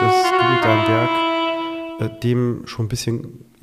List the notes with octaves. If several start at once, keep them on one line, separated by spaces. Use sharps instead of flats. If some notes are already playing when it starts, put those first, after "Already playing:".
Already playing: F#4
F4
F#4
F4
D#4
E4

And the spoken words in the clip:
dass du mit deinem Werk äh, dem schon ein bisschen